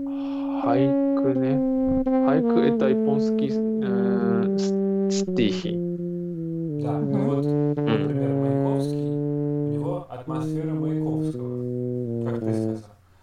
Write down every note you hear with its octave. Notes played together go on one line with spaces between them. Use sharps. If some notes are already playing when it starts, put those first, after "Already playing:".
Already playing: C#4
C#4
C4
C4
A#3
A3
A3
G3
G3
F#3
F3
F3
E3
D3
C#3
D3
D3
C#3
D3
D#3
D#3
B2
A#2
A2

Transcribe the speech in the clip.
хайку не. Хайку это японские э, стихи. Да, Мгм. ну вот, например, Маяковский, у него атмосфера Маяковского, как ты сказал.